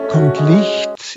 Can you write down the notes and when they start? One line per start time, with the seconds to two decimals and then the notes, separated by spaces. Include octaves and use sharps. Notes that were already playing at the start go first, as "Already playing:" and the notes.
Already playing: A3 C#4
0.13 F#4
0.36 G#3 C#4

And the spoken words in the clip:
kommt Licht